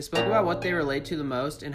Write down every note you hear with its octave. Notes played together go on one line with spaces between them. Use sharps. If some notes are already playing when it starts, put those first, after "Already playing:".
A#2 G3 C#4 A#5
G#5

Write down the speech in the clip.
spoke about what they relate to the most and